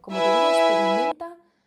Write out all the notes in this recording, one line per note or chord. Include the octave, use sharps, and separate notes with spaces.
E4 B4 E5 G#5